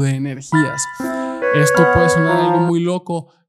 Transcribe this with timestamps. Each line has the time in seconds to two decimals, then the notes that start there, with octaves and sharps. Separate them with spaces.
0.52 B5 F6 A6
1.00 C4 E4
1.42 B4 C#5
1.75 B3 F#5 B5 F6
2.28 F3 A#5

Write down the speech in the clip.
de energías. Esto puede sonar algo muy loco,